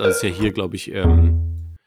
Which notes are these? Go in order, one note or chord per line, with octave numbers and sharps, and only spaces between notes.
A#4
E2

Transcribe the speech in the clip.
Also es ist ja hier, glaube ich, ähm,